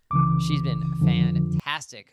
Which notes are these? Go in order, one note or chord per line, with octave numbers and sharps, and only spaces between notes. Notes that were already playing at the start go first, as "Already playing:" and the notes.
C#2 C#3 E3 D6
F2 D3 F3